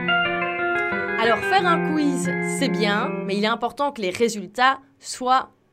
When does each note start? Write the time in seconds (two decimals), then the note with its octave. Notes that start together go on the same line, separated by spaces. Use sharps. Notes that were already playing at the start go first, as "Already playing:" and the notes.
Already playing: F3 B3
0.08 F5
0.25 F4 D5
0.42 C5
0.59 F4
0.75 G#4
0.92 G3 B4
1.08 G#4
1.25 B3 G#4
1.42 G4
1.59 F3
1.92 F3
2.24 F3 G#4
2.59 F3
2.92 G3